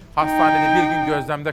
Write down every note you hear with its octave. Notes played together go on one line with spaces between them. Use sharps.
D#4 G5